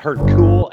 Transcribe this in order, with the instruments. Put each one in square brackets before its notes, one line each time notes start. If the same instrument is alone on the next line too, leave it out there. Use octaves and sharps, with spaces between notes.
[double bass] G1